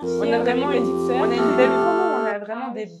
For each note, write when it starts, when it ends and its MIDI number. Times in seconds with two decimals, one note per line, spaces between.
0.02 2.02 41
0.02 0.65 70
0.65 2.30 67
1.37 2.31 57
1.37 2.31 69
1.37 2.31 89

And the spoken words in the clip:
On a vraiment une, on a une belle promo. On a vraiment Ah des oui.